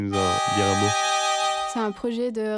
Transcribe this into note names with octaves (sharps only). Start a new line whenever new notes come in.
G4 D#5 G#5